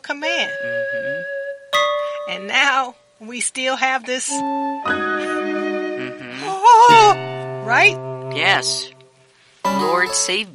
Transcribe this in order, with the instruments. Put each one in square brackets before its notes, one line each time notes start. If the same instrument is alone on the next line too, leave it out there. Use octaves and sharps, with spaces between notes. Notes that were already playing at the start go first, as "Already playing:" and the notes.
[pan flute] C#5
[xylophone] D5 C#6 D#6 B6 C7
[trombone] C#4 [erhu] A5
[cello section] G#3 D#4 [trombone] F#4 [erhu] D#5 [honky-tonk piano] D#6 F#6 G#6
[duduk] C3 [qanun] F#5 A5 A#5
[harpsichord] G3 C#4 A5 [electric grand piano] B5
[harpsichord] F#4 G#4
A4 C#5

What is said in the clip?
command. Mm-hmm. And now we still have this, Mm-hmm. oh, right? Yes. Lord save